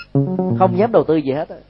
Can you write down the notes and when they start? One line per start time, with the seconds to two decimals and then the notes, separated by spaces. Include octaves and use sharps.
0.15 C#3
0.27 F#3
0.39 F#3
0.50 A#2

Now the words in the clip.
không dám đầu tư gì hết đó.